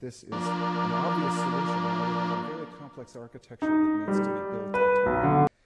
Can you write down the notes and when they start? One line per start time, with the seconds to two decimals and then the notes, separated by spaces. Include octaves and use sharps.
0.32 F3 A#3 D4
3.62 D#4
4.08 G3
4.74 B4
5.06 B1
5.23 D3